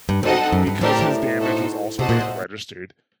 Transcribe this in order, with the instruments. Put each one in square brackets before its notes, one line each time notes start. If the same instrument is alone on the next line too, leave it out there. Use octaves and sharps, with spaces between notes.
[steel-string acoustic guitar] G2
[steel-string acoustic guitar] F#2 [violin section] C4 D#4 A4 D#5 F#5
[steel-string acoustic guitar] F#2
G2
[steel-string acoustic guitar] A2 [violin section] C4 G4 A#4 D5 A5
[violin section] D#4 F#4 A4 C5
[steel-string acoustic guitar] C3 [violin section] F#4 C5 D#5 F#5 A5
[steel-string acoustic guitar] A#2
A2